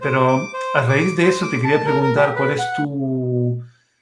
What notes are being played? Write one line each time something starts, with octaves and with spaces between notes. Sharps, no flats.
C5
D6
C5
D6
C5
D6
A5
A#4
A#4
G4
B4
F#5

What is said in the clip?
Pero a raíz de eso te quería preguntar cuál es tu,